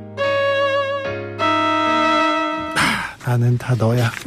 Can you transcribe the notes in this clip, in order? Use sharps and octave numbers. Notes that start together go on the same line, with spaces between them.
C#5
D#4 E5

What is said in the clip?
하, 나는 다 너야.